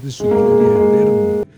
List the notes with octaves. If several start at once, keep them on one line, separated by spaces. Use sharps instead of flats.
G#3
A#3
G#3
A#3
G#3